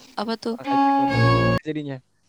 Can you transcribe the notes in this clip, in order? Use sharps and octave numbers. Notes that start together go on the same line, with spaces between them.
C#4
A#1 C#5